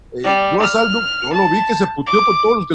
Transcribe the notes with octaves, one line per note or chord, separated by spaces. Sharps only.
G3
F6
A5
D6